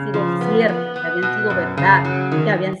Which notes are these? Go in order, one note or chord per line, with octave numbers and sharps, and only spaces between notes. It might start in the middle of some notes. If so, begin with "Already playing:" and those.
Already playing: C#3
F3
B3
B3
B3
B2
F#2
C#3
F#3
D#3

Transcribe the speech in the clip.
sido ciertas, que habían sido verdad, que habían